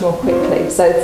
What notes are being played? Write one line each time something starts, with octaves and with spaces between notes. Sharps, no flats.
C4 D#4 F4 C5 C#5